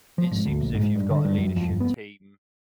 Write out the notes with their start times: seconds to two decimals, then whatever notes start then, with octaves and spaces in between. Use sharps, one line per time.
0.18 F3
0.31 G#1
0.45 D2
0.60 A#1
0.75 G#2
0.96 G2
1.10 D3
1.25 G2
1.38 F#2
1.56 F2
1.69 G1
1.80 B3